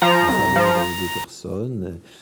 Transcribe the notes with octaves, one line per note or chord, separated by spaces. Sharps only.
F3 A#5
C2
F3